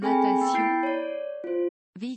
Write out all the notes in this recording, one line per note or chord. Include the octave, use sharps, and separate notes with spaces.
C4 G#4 A4 G5 G#5 B5
B3 G5 B5
E4 B5 G6 C7 D7
C#5 D5
F4 C5